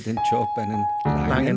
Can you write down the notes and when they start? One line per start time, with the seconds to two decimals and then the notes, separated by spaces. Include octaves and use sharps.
0.17 G#5
0.74 G#5
1.05 D2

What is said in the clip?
den Job einen langen,